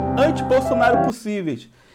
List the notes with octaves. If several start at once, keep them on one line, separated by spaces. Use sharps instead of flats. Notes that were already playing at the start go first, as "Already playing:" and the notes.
Already playing: E2 C3 G3 G5
G5
E5
F5
E3 G3 C#4 G5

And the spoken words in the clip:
anti-Bolsonaro possíveis.